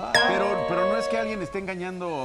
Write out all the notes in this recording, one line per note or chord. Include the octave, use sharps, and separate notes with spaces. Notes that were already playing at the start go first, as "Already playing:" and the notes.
A#3 C#5 D#5 A5 C6 G#6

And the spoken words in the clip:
Ah. Pero, pero no es que alguien esté engañando